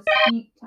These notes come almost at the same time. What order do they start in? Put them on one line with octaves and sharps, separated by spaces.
D#5 G5 C6